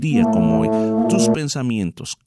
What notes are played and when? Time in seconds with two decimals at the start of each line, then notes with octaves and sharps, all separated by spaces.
0.11 A#3
0.21 A2 A3
0.63 A3
0.96 A#3
1.03 A#2 A3